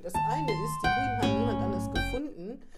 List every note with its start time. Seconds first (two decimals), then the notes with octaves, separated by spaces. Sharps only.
0.15 D1 D#3 A5
0.48 C6
0.84 A#1 G#2 F#5 G5
1.23 A2 C#4
1.95 F1 F2 G5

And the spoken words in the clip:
Das eine ist, die Grünen haben niemand anders gefunden.